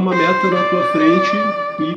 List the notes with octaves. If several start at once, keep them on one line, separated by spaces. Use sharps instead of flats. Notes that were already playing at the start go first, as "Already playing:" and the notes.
C5
D5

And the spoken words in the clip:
uma meta na tua frente e